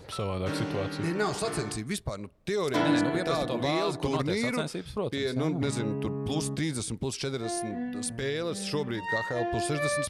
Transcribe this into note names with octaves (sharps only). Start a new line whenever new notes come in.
E6
D3 D#3 G3 C#4 D4
A#2 D3
E3 A#3 B3 D4 E4
C#3 G#3
F4
B3
A#2
G3
A#5
F4
D5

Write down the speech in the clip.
savādāka situācija. Nē, nav sacensību vispār. Nu, teorētiski Nē, nē, nu, tādu lielu turnīru, sacensības, protams, pie, nu, jā. nezinu, tur plus 30, plus 40 spēles, šobrīd KHL plus 60